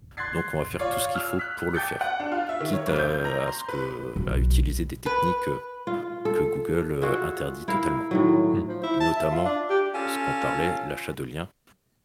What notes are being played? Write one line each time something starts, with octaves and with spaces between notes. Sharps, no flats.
C6 F#6 G#6 A6 C7
F4 C#5 D5 F5
E6 F6 F7
F#6 B6
G5 D6 G6 A6 C#7
F#5
D4
F4
E5
D#3
C#5
B1
G6
A#5
C6
B4
B1
B4
F4
A4
F4 F#4 G#4 E5
E4 A#4 F5
A2 D#3 F#3
F3
E4
A5
E5
F4
D4
G4
C#4 F4 A4